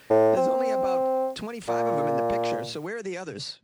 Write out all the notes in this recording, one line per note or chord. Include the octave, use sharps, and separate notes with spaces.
A2
C4
A#2